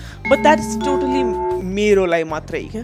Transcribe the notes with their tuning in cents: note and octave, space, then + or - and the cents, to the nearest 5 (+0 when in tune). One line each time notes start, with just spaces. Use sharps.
A3 +5 G#4 -20
F#4 -30 E5 -10 A5 +0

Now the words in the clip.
बट द्याट इज टोटली मेरोलाई मात्रै क्या?